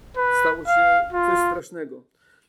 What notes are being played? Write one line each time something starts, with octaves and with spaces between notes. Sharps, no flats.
B4
F5
F4